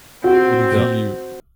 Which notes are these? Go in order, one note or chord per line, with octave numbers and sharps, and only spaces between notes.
C4 F#4